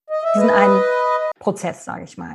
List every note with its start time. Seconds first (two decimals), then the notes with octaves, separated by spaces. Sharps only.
0.10 D#5
0.23 E5
0.37 B4 D#5